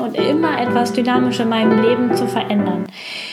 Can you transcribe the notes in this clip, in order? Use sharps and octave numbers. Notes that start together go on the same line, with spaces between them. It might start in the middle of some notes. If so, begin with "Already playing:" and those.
B2 G3 A4
B4
A2 G3 B4
B2 G3
B2 G3 B4
A4
B4
A4
B2 G3 G4
A2 G3 D4